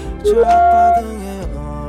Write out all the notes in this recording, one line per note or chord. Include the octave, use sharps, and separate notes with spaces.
G#4
A#4
F5